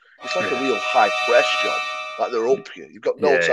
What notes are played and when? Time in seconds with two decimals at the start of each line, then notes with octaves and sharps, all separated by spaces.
0.22 D#5 F#5 D6 E6